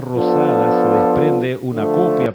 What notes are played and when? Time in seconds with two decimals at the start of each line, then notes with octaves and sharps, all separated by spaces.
0.15 F3 B3 D4 F4 A4
1.74 D3 F3 A3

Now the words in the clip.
rosada se desprende una copia